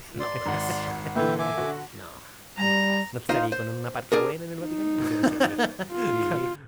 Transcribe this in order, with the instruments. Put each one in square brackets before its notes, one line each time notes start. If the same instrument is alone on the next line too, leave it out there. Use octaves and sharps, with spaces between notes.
[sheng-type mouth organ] D5 C6
[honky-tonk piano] G#1 F#5
[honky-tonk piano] A#2 D3 E3 [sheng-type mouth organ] B4 E5 G5
[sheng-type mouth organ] E5 G#5 D6
[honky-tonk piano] D3 F#4
[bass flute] G3 [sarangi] A#5
[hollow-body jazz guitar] D#4 F4 C5 D#5 F5
C5
D4 G#4 A#4
[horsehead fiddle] D#4
F4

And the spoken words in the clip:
No, gracias. no, no, gracias. ¿No estaría con una parca buena en el Vaticano? Yo creo que sí. Sí.